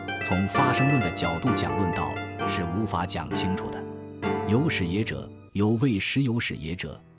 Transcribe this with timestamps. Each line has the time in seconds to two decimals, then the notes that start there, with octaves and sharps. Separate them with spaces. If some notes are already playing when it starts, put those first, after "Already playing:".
Already playing: G2 E3 A#3 F4 F5
0.08 G5
0.21 E5
0.31 F5
0.55 G2 E3 A#3 F4 D5
0.77 E5
0.89 E5
1.01 F5
1.24 F5
1.47 G2 E3 A#3 F4 D5
1.69 A4
1.93 E5
2.16 F5
2.39 G2 E3 A#3 F4 G5
3.31 G2 D3 A3 E4
4.22 G2 D3 A3 E4 F5